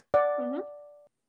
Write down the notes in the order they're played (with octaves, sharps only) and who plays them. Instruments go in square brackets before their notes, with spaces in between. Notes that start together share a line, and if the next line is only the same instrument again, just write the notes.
[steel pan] D5 F#5